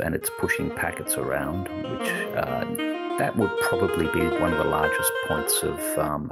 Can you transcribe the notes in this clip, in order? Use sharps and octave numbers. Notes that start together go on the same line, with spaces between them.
G#4
A#4
A#4
G#4
A#3
C4
C4
D#4
F4
C4
D#4
F4
D#4
C4
A#3
F3
G#3
A#3
D#4
F4
F4
A#4
A#4
F4
G#4
A#4
F4
F4
D#4
C5
A#4
A#4
C5
A#4
C5
A#4
F4
G#4
F4
D#4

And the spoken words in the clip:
and it's pushing packets around, which uh, that would probably be one of the largest points of um,